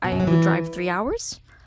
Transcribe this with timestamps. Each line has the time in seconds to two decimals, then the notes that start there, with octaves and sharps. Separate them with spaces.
0.04 B2
0.12 F#2
0.20 F#3
0.27 E3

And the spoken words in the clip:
I would drive three hours,